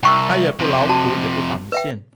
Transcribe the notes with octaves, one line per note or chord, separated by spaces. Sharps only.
C2 G5 C#6 E6
F2 C3
F#4 A5
B4 E5 G5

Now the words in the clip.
它也不劳苦，也不纺线。